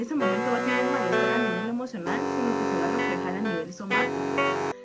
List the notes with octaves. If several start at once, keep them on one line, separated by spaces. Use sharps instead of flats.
B2 F#3 C#4
B3
A3
F#2 C#3 E3
B3
A3
F#2 C#3 E3 B3
C#4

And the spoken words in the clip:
ese momento va a tener un malestar a nivel emocional, sino que se va a reflejar a nivel somático.